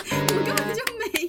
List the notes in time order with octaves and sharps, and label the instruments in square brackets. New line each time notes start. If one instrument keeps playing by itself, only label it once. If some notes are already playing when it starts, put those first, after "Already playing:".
[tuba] G2 [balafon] D3 B4 B5 [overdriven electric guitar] G#3 D#4 [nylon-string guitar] C#4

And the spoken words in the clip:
我根本就没